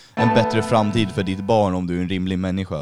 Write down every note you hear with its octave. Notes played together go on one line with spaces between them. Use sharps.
A3 B3 A5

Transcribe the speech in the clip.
en bättre framtid för ditt barn om du är en rimlig människa.